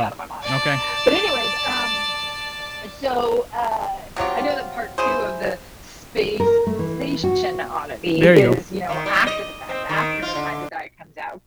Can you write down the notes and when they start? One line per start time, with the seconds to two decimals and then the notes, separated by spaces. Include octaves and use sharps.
0.43 D5 A5
4.16 C3 F#3 F4 G4
4.98 E4 G#4 C5
6.40 A#4
6.67 A3
6.79 E3
7.24 F#4
8.89 D#3
9.06 G3
9.27 D#5
9.69 C4
9.89 D#3
10.22 F4
10.35 D3